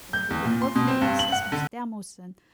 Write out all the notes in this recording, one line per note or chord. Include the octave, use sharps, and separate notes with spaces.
G6
E2
A#2
C6
B2
C4
G2
F#7
F#5
D3